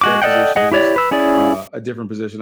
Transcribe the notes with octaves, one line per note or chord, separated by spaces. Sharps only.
G#3 F#4 D6
A4 D5 D#5 F#5 G5
G#4 D#5 F#5
E4 G4 C#5 D5
B4 E6
C#4 E4 G#4 D5